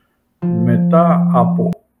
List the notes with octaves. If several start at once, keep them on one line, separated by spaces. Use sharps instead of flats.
F3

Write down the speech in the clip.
μετά από